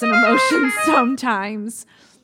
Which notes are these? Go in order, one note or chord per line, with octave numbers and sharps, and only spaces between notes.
D#5
F5
D#5
C5
A#4
G#4
D#5
D#5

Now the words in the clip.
and emotions sometimes.